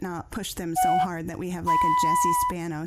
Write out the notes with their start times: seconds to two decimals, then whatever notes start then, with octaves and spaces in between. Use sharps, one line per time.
0.76 F#5
1.67 B5